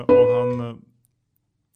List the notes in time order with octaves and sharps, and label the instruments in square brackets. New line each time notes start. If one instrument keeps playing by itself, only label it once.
[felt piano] B4